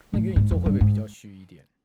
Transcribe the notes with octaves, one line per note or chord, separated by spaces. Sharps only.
A2
G#2
F2
G2
G#2